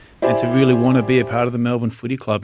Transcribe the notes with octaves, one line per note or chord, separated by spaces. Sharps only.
E4 G4 C5 D5 G#5